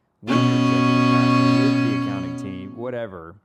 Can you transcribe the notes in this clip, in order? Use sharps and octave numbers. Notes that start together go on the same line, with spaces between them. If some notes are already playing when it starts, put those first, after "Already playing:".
B2 C#4